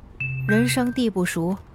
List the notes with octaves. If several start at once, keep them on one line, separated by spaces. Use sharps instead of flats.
C3 E7
G6